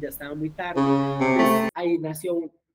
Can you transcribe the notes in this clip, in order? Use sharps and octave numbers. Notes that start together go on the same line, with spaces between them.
C#3
C3
A3